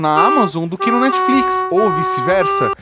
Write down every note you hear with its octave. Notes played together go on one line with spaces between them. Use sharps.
G4
G4
G4
F#4
F#4
G4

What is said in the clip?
na Amazon do que no Netflix. Ou vice-versa.